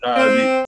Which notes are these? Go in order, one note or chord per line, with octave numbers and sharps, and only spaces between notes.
C4